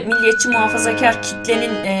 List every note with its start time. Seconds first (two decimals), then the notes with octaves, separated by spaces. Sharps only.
0.12 F#6
0.52 G#2 D#4 D#7
1.49 D#4 G#4 D#5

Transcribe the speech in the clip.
milliyetçi muhafazakar kitlenin e,